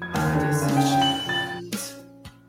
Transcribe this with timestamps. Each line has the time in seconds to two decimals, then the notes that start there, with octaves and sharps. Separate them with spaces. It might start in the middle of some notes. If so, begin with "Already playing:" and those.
0.02 G#6
0.15 D#2
0.35 D3
0.62 C#3
0.77 G5
1.01 F#7
1.29 A6